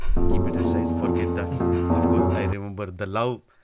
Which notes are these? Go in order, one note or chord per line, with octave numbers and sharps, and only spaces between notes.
F2
F#2
E2
F2
E2
F2
F2
E2
F2
F#2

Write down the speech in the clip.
keep it aside, forget that. Of course, I remember the love